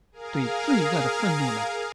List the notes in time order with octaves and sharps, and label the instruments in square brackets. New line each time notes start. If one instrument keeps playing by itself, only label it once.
[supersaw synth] G#4 A#4 F5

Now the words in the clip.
对罪恶的愤怒呢